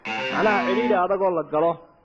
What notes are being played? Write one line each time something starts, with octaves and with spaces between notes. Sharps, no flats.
A2
C3
G2
B2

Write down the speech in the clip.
Macnaha cidhiidhi adagoo la galo